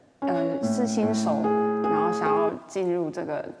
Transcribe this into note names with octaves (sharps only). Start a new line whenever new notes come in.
C#4
A2
A2
G#4
G#4
G#4